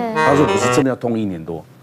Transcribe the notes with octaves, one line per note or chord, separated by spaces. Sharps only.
D#3
F#2
G3
B2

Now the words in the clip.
他说不是，真的要痛一年多，